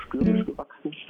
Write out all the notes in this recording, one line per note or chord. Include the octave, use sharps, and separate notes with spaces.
F#3 A3 B3